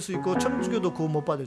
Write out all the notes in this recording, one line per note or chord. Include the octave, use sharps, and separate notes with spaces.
C#3
E2 B3
F#3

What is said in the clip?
수 있고, 천주교도 구원 못 받을